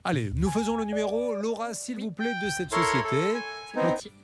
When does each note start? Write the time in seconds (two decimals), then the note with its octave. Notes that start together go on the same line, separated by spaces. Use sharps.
0.13 A#2
0.32 D2
0.46 G#5
0.93 D5
2.20 G5
2.72 E4 A4 A#4 C#5 C6
3.04 A4
3.34 G#5
3.76 B3 C4 D#4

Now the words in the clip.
Allez, nous faisons le numéro. Laura, s'il vous plaît, de cette société. C'est parti.